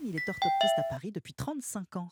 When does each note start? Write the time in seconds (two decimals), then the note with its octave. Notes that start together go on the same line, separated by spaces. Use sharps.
0.18 B6
0.42 G5
0.61 E5